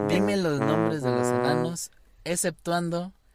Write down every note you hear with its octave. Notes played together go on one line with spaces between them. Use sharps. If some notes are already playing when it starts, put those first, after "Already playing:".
Already playing: G#2
A2
B2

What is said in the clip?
Dime los nombres de los enanos, exceptuando